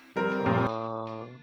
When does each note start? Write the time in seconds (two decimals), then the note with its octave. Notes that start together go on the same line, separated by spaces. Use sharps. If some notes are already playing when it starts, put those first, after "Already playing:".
0.16 G3 C4 A#4
0.46 A#2 G3 C4 A#4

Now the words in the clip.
eh,